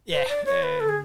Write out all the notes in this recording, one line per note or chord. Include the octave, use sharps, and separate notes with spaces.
C5
D5
C#5
B4
A4
G#4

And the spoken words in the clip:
Ja, øh,